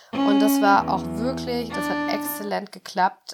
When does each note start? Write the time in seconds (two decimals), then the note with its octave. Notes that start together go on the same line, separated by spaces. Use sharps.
0.12 C#4
0.77 E2
1.70 D4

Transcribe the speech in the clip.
und das war auch wirklich, das hat exzellent geklappt.